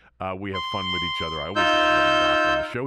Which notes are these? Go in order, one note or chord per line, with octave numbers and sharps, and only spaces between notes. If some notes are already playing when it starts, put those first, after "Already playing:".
C6
D#4 F4 E6 G6